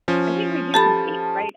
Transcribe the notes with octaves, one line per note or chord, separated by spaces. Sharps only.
F3 C#4
G4 A4 A5 B5